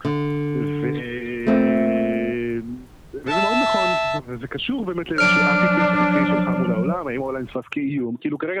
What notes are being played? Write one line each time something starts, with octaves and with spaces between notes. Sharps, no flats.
D3
A3 C4
E5 A5
F3 F#3 D4 F6 D7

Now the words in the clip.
ו... וזה מאוד נכון, וזה קשור באמת לאיזשהו אטיטיוד בסיסי שלך מול העולם, האם העולם נתפס כאיום, כאילו כרגע